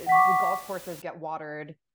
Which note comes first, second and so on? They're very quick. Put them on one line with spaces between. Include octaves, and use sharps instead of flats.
F#5 B6 C#6 D6